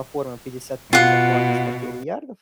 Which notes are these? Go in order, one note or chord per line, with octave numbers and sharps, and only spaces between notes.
B2 F4 F#5